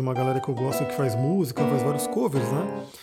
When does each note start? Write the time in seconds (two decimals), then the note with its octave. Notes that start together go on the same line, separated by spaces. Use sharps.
0.15 G5
0.57 D#4
0.71 B3 E5
1.57 A#3 B3 D4 E5
2.35 G#2 C#3 G3 G#3 G#4